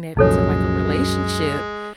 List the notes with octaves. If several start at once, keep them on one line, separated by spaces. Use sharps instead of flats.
C2 F#2 A#2 F3 G#3 D#4 A4 C#5